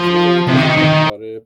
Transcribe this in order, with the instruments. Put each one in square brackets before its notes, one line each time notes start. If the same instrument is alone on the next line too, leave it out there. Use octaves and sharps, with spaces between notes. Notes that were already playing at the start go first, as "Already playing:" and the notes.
Already playing: [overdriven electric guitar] F3
C3
D#3
D#3